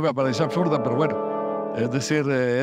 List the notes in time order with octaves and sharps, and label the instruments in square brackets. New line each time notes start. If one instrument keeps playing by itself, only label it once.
[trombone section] C#3 E3 G#3 A3 C#4 D4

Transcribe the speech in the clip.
me parece absurda, pero bueno, es decir, eh,